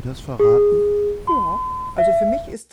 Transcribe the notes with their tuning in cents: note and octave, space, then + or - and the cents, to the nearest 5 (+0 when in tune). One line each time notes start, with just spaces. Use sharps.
G#4 -15
C6 -45
E5 +30